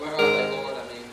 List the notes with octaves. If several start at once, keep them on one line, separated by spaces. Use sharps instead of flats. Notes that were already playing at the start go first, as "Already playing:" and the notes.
G#2 D#3 G#3 A#4